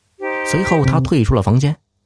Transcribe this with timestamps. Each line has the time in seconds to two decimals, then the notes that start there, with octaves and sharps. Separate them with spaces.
0.20 D#4 G4 C5
0.85 C3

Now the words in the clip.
随后，他退出了房间，